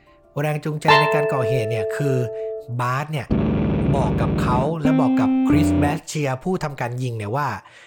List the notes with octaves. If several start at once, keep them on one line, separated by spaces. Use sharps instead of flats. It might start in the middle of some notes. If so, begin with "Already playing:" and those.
A4 E5 A5 A#5 C6
A1 D2 G2
C4
F2 D4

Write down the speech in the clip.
แรงจูงใจในการก่อเหตุเนี่ยคือบาสเนี่ยบอกกับเขาและบอกกับคริสแบสเชียผู้ทำการยิงเนี่ยว่า